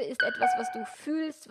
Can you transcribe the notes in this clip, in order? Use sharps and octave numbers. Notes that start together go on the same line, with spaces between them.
F#6
F#5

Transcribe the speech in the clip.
ist etwas, was du fühlst,